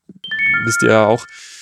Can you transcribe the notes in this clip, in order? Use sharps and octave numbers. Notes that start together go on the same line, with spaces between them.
G7
A6
C#7
A6
F6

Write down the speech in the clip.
wisst ihr ja auch,